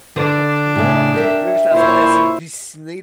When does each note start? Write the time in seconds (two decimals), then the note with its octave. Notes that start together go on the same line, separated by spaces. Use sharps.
0.16 D3 D4
0.75 A2 C#3
1.14 G4 A#4 E5
1.72 A#2 E4 C5 C#5